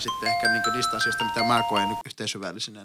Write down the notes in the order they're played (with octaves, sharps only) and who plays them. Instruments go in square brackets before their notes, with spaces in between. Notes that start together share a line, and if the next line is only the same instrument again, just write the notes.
[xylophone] C6
F5
G6
E6
E6
G6
A#5
F5
A#5
A#5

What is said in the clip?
sitten ehkä niin niistä asioista, mitä mä koen yhteishyvällisenä.